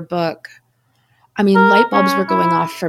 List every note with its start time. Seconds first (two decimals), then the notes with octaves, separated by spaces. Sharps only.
1.55 A#4
1.93 C#4
2.29 E4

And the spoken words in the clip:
book, I mean light bulbs were going off for